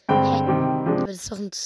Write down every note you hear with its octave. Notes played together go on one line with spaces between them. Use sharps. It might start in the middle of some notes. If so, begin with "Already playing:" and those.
G2 D3 G#3 C4 G5
C3 D#3 G3 C4
C3 F3 G#3 D4